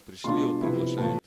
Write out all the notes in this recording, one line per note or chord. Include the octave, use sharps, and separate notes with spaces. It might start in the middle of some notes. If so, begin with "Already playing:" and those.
B2 G#3 D4 F4 C6
C3 F3 B3 E4 B5
A2 E3 B3 F4 A5